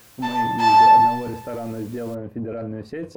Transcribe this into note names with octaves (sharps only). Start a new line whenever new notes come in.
A5
A5